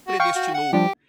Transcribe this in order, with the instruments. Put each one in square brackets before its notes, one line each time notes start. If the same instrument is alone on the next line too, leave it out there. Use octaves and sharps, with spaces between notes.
[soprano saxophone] F#4
[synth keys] F5 G5 [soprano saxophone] C#6
[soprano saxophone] F#4
F#5
[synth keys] F3 G3 D4 [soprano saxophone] G4